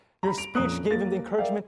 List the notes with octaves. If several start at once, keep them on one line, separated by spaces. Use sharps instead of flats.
A#5 B5
D7 F7
F2 A#2 C#4 A#5 D#6 F#6
A#3 A6
A#4 D5 E5 F5 G5